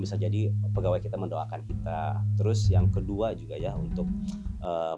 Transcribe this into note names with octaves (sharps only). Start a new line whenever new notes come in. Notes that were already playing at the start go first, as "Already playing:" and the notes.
Already playing: G#2
A2
G#2
F#2
G#2
A2
D3
E3
F#3
G#3
A3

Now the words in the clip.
bisa jadi pegawai kita mendoakan kita. Terus yang kedua juga ya untuk uh,